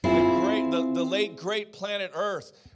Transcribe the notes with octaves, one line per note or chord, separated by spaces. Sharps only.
C4 E4 F4 G#4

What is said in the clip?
the great, the, the late great planet Earth.